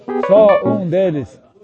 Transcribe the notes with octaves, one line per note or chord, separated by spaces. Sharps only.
B3 G4 G#4 G5
B4 C#5 D5
F#3 A3 C#4
D5 C#6
A#2 C#4